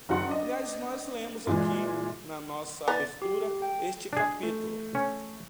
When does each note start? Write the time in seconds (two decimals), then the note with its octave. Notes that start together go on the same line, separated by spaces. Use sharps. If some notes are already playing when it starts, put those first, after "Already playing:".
0.09 F#1 D#3 F#4 F#5 C6
0.28 D4 D#5
1.47 A#2 E3 G#3
2.88 B3 E4 D5 A#5 A6
3.22 G4
3.62 G5
4.13 D4 G#4
4.43 A3
4.95 C#4